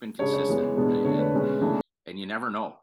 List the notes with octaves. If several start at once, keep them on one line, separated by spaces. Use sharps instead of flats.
C#3 G#3 D4 C#5
C#5
E3 G#3 B3
B2 G#3 B3 D4
D3 A3 D4 C#5
B4
B2 G#3 C#4
C#3 E3 A3 D4